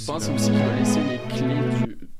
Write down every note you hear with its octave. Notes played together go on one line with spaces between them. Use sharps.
A2 G#3 B3 C#5
D#5
B2 A3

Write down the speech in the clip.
Je pense là. aussi qu'il va laisser les clés du,